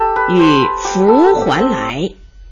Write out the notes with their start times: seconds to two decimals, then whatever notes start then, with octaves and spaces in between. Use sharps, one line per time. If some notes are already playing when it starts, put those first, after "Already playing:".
Already playing: G4 A4
0.16 B4
0.39 C5
0.62 B4
0.85 G4
1.08 A4
1.25 A4
1.42 G4
1.59 C4